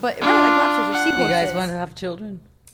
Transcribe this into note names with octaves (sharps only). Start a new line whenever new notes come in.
D4 F4
F#5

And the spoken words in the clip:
but right, like lobsters or seahorses. You guys want to have children?